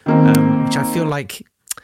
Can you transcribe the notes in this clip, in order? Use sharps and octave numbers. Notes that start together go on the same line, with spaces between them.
D#3 A#3 C4